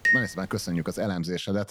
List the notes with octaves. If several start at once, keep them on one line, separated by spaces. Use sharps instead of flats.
A#6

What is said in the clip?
Nagyon szépen köszönjük az elemzésedet.